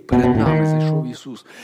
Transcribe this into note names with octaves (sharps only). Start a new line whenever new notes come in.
B2
B2
A2
D#3